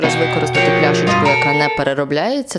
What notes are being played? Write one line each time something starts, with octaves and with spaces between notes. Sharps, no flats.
B2 F5 G5
F3 A#3 C#5 G5
G2 F4 D#5
A4 A#4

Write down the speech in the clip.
раз використати пляшечку, яка не переробляється,